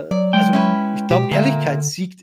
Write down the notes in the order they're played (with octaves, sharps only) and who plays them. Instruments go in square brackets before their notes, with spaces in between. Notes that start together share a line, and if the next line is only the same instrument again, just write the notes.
[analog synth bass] F#3 [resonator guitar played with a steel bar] D5
[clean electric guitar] G#3 G5
[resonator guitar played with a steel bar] C#4 E4 B4
[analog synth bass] B2 [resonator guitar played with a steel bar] G4
[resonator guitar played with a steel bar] A#2 A#3 E5 [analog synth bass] D3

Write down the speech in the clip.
Äh, also ich glaube, Ehrlichkeit siegt